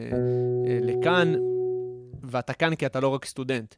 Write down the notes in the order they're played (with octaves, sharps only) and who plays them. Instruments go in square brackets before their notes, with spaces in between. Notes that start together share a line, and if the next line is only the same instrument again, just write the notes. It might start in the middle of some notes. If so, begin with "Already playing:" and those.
[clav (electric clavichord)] B2 [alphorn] F#4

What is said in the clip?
לכאן, ואתה כאן כי אתה לא רק סטודנט.